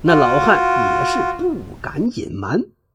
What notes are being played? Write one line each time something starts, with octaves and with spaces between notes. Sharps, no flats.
F4 F#4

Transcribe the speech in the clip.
那老汉也是不敢隐瞒。